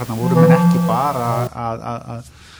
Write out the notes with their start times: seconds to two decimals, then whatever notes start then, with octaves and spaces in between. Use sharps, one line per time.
0.22 F3
0.35 E3
0.48 F3
1.22 B2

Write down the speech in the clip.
þarna voru menn ekki bara að